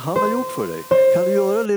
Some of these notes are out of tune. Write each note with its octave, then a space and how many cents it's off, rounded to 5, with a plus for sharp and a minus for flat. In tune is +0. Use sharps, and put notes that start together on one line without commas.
C5 -20
C5 +20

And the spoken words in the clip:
han har gjort för dig. Kan du göra det